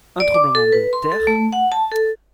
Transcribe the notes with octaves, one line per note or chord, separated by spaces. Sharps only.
D5
D6
A4
B4
C6
A4
A3
F#5
A5
A4